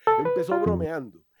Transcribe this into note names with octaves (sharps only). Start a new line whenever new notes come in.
A4
B4
F4
F2